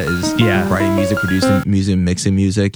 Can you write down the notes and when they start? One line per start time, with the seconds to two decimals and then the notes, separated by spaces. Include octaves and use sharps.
0.07 F6
0.23 D#4
0.41 F4
0.54 G3
0.80 E4
0.98 C#5
1.17 F6
1.28 G#6
1.42 C4